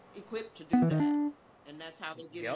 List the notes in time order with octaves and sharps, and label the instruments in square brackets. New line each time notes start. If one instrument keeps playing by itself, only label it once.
[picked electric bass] B3
E3
D#3
D4